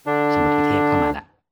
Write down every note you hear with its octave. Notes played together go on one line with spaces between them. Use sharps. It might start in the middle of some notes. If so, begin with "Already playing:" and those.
D3 D4